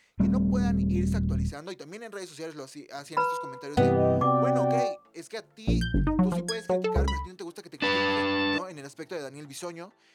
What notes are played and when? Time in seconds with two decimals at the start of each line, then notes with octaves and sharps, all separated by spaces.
0.19 D#1 G3 A3 C4
3.17 B4 A#5 B5
3.77 G2 C3 E3 B3 G4 D#5
4.21 C3 F#4 D5 G5 D6
5.68 A#1
5.81 G6
5.94 G1
6.07 D#4
6.19 F#3
6.32 F3
6.48 G#6
6.69 F#3
6.84 A4
6.96 C#2
7.08 B5
7.82 D4 B4 A5